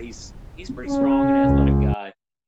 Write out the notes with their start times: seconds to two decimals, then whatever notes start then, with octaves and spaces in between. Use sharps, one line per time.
0.88 C#4
1.45 C#2